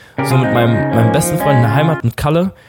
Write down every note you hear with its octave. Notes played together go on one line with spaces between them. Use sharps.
C#3 G4 A#4
F4 G#4
G#3 C4 D#4
F4
C#3 D#4
F3 A#3 C#4
F3
G#3 C#4
C#3 F4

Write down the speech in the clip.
so mit meinem, meinem besten Freund in der Heimat, mit Kalle,